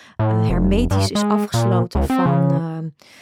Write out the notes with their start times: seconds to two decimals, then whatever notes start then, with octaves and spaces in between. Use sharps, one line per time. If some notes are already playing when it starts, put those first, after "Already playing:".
0.19 A2
0.50 F1
0.91 G2
1.15 G#3
1.54 A#2
1.95 C#2
2.10 C4
2.26 C#3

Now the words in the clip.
hermetisch is afgesloten van